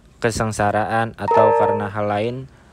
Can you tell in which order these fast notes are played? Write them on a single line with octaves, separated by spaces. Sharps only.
A#5 A#4 A5 D5